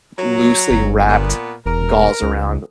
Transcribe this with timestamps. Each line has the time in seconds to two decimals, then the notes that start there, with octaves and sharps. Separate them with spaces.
0.19 F#3 A#5
0.70 G1
1.09 A#2 B3
1.66 E1 A#4
2.22 C#2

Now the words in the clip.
loosely wrapped gauze around.